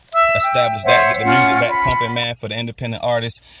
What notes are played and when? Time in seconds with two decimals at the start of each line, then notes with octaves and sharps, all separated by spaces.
0.14 E5 E6
0.43 G5
0.84 C5 C#5 E5 F#5
1.23 C#4 F4 F#5
1.68 B5